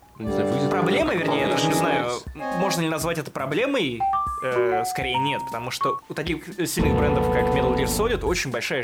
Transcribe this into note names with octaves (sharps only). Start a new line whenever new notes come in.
G2 D3 G3 D5
E3 C#4 D4 G#4 A#4 D#5
C4 C#5 D#5 G#5
D#7
G5
D6
F#4
F#5
A#5
C#6
F#1 C#2 B2 F3 A#3 B3 A4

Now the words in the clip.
Ну, не знаю, проблема, вернее, я даже не знаю, можно ли назвать это проблемой, Э, скорее нет, потому что у таких сильных брендов, как Metal Gear Solid, очень большая